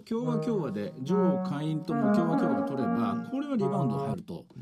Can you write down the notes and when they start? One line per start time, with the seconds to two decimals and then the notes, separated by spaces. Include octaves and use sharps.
0.18 D#3
1.04 F#3
1.90 A#3
2.02 G#3
2.16 A#3
2.32 C#4
2.40 A#3
2.48 C#4
2.74 A#3
3.60 C#3
3.88 C#3